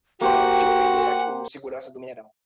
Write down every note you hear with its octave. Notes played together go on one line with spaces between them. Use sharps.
A#3 F#4 G4 C5 F#5 G5